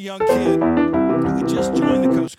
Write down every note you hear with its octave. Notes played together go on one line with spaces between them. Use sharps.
A4
E2 C5
E3 G4
E2 E4
E3 D4
C2 E4
C3 E3
C2
C3 E3
C2 C4
C3 E3
D4
C2 C4
C3 E3